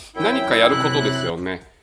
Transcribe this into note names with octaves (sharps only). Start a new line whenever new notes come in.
F#2 E4 G5
C3 F#6